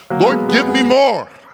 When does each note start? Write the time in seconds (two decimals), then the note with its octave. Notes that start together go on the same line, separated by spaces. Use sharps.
0.10 F#3 A#3
0.30 G#3 B3
0.49 G#3 B3
0.68 G#3 B3